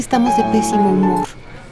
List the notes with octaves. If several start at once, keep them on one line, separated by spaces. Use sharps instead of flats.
F#3 G5
F#3 G#5
A2 G5
F#3
G#3 G#5
D3
D3 A5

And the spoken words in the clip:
estamos de pésimo humor.